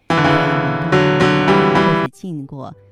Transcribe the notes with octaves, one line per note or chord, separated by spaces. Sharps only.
E3
D3
C#3 E3
D3 F#3
D3 F#3
E3 G3
E3 G3